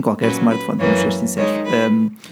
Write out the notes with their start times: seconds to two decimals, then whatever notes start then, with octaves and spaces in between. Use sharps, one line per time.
0.21 A#2 F#3 C#4 B4
0.50 B4
0.79 F#2 E3 A#3 C#5
1.36 D#3 G#3 D#4 C#5
1.65 B4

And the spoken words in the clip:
qualquer smartphone, vamos ser sinceros. Um,